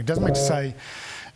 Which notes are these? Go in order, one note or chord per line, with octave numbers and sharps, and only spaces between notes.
C3
A#2
C#3